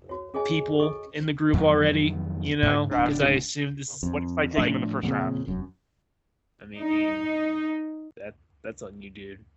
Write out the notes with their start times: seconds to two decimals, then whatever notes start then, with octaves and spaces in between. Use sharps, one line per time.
0.09 F#4 C#5
0.34 C#4 G#4 C#5 D#5 G#5
0.80 A4 D#5 C#6
1.53 F2 D#3 F#3 B3
2.63 G#2
2.91 D1 D4
4.03 F2
4.58 A2 F3 D4
5.03 F2 A#2 C#3
5.47 F1 F#2
6.78 D#4